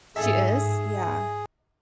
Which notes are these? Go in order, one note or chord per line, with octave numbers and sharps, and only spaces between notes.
G#2 G#4 A4 E5
G#4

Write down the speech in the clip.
She is? Yeah.